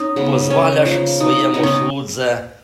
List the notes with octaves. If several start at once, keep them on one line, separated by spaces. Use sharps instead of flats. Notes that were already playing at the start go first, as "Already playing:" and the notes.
Already playing: C#4 D#4
C#3 G#3 B3
C#4
F3 A#3
D#4
C#3 G#3 B3 D#4
C#4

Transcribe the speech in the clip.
pozwalasz swojemu słudze